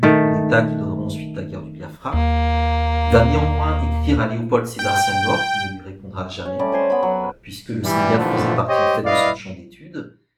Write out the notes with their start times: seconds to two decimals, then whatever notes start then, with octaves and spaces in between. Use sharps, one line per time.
0.03 D#3 A3
2.13 D#2 A#3
4.79 G5
6.45 C#4
6.59 G3 A3 C#4 D5
6.72 C5 G#5 C6
6.90 B3 B5
7.03 F#3
7.83 E3 G3
8.16 D#2 A2 D3 E3 F3 A3
8.67 G4 C5 C#5 D#5
9.04 E4 B4 D5 D#5 F5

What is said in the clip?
des coups d'État qui donneront ensuite la guerre du Biafra. Il va néanmoins écrire à Léopold Sédar Senghor, qui ne lui répondra jamais, euh, puisque le Sénégal faisait partie en fait de son champ d'études.